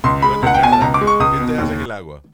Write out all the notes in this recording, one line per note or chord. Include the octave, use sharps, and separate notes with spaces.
C#2 C6
G#3 B5
C#2 F#5
G5
B2 G#5
A5
C#2 A#5
D6
G#3
C#6
C#2 D#6
B2
D#2